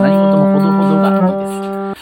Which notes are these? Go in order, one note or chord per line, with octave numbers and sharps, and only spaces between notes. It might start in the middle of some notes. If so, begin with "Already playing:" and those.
Already playing: G3
F#3
G3